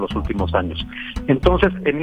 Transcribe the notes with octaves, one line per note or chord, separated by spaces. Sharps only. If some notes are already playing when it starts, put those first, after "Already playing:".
D2
E3
E2
B3
B3
A#1
F#3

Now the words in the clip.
los últimos años. Entonces, en